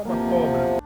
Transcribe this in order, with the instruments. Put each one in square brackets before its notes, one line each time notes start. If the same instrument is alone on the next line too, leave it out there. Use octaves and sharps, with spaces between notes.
[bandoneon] E2 C3 F3 [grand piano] A#3